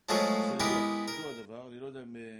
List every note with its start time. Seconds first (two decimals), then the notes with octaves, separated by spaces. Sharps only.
0.09 F3 F#3 G#3 A3 F4 A4
0.60 G#3 B3 E4 G4 A#4
1.08 A#4